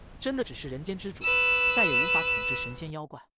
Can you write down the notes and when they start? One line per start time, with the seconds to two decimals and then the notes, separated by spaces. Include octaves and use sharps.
1.23 B4 E6